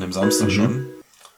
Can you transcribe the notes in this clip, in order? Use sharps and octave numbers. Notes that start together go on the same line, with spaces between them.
D#4 F#4 A#4 B4